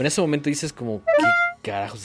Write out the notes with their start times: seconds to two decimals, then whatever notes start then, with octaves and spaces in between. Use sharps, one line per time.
1.08 E5
1.13 D5
1.18 D#4
1.24 F5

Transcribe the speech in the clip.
en ese momento dices como, ¿qué carajos